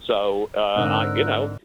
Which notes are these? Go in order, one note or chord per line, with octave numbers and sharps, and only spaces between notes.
G#2 D3 C4 A#4 E6 F#6